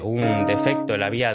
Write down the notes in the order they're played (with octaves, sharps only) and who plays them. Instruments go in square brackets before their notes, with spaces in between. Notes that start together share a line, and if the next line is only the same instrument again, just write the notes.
[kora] C#3 [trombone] D#4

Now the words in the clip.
un defecto en la vía